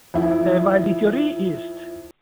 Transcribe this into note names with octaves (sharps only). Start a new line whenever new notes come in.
F2 E4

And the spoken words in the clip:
äh, weil die Theorie ist,